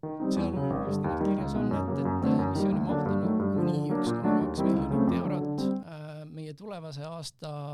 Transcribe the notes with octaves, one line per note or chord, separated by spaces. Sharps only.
D#3
G3 C4 D#4
E2
C#3 F#3
G#1
G2 D3
D#2
D#3 G3
C#2
B2 G#3 B3 D#4
F#2
C#3 F#3 A#3
F#2
D3 F#3 A3 C4
F#2
D#3 G3 A#3
D2
D3 F#3 A#3 D4
G2
D#3 F#3 A3
G2
D3 F3
D3
F#3 A#3 D4
A#2
F#3 A3 D4 F#4
D#2
D#3 G3 C4 E4
C#2
C#3 F#3 A3 C4
F2
D3 F#3
D3
G3 C4